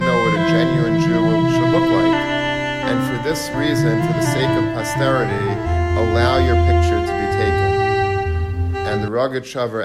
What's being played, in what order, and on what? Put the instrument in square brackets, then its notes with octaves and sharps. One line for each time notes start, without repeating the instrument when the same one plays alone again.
[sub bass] F3 [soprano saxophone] C5
[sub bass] E3
[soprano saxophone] E4
[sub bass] E3
D3
E3
F3
E3
C3
B2
C3
[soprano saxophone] D4
C4
D4
D4
[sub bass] B2 [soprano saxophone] E4
[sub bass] D3
[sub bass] E3 [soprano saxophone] F4
[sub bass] B2 [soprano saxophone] E4
[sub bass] C3 [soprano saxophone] D4
[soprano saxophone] E4
[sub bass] A2
[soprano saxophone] D4
[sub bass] C3 [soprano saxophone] E4
[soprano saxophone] G4
[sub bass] A2 [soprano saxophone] A4
[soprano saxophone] F4
E4
[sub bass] E2 [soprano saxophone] F4
[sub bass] F2
F2
E2
[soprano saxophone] G4
[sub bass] G2
F2
G2
A2
G2
E2
F2
[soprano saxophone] G4
[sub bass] A2 [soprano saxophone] G4